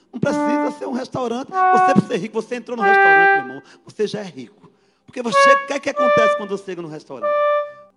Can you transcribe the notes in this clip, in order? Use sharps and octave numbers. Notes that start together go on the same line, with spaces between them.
D4
F#4
G4
C#5
D5
D5